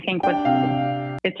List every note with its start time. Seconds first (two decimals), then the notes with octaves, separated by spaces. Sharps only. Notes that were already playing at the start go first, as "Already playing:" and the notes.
0.23 D4 G5
0.45 C3 F5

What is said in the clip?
think what's it's